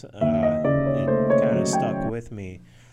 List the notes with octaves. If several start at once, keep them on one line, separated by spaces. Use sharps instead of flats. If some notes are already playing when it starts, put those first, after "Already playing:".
D#2 E5
D#5
C#3 D5
C#5
A3 C5
C#5
F#3
G5